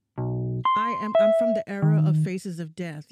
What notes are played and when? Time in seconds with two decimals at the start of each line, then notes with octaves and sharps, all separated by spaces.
0.18 B1
0.65 C6
1.15 E5
1.82 D#3